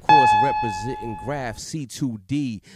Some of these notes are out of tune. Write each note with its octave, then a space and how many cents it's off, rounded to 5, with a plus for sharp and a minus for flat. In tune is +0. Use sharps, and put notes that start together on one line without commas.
G#5 +40